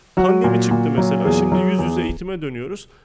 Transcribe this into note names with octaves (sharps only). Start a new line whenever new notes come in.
F#3 F#4
A#2
A#2
F#3
E2 G#4
F#3
E2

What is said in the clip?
Pandemi çıktı mesela. Şimdi yüz yüze eğitime dönüyoruz.